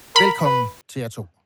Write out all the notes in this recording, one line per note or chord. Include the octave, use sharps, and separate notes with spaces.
A#4 B5
B4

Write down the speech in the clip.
Velkommen til jer to.